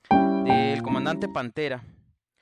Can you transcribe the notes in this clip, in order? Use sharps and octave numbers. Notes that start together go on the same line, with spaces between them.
G3 C#4 E4 G5
A#2 G5
G3 C#4 E4 A#5